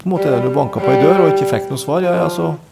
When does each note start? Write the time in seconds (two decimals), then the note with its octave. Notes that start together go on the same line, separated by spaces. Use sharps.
0.17 G3
0.79 G3
2.04 F3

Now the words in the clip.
på en måte det. Du banka på ei dør og ikke fikk noe svar, ja, ja, så